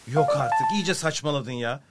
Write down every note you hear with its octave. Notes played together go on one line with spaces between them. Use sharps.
F5
D5
F5
A5
A5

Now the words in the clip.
Yok artık iyice saçmaladın ya.